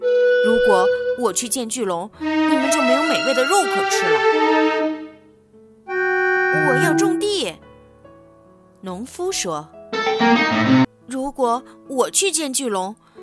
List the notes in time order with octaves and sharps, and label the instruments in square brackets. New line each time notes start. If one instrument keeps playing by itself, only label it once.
[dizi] B4
[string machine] D#4
E5
F6
G4
A4
D#4
[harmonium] F#4 G5
[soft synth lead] D#3
E4
[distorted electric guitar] A4
G5
A#3
D#4
A2
C3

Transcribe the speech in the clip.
：“如果我去见巨龙，你们就没有美味的肉可吃了。”我要种地。农夫说：“如果我去见巨龙，